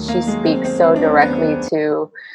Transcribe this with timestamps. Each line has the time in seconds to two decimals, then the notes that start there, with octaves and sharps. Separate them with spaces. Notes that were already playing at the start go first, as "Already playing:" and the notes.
Already playing: D#2 D#3 F#3 A3
0.08 A#3
0.28 G#3
0.45 C4
0.65 C4
0.83 C4
0.96 D4
1.02 C#4
1.22 B3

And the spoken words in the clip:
she speaks so directly to